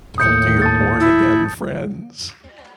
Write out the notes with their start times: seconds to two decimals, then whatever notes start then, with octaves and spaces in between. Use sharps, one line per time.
0.18 D#2 A2 D#6 G6 C#7
0.62 A5 A6
1.00 E4